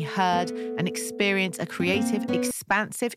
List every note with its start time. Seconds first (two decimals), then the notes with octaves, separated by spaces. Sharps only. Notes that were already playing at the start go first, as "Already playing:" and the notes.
Already playing: A3
0.32 A3 B3
1.80 C4
1.86 C#4
1.94 A#3 C4
2.28 B3 C#4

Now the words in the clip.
heard, and experience a creative, expansive